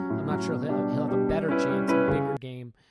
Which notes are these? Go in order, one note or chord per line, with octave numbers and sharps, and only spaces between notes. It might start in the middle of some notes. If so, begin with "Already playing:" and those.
Already playing: F#3 C#4
A2
F#3 C#4
B2
G3 D4 G4
B2
G3 D4 G4
G3
C#4 E4 B4
G3
C#4 E4 B4
C#3